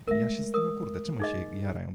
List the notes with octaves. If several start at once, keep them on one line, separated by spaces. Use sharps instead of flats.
G#3 A3 A#4 E5
A#4 D#6
D#4 G#4 D#5